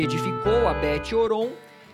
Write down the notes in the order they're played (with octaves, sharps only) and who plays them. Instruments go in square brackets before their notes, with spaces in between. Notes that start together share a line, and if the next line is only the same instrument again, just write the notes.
[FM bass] B2 [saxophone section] A4
[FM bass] C2 [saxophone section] D4 G#4 B4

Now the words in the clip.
edificou a Bet-Oron,